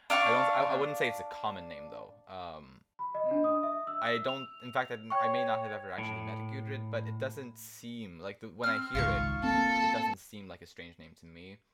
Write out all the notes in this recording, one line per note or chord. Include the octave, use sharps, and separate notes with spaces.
D4 F5 F#5 C#6
B5
D#5
D4
D#6
E5
E6
F7
C#5 G5 C#6
A2
C4 F6
G#1 C#2 G#2 F4 F5 C#6
A#3 C4 A4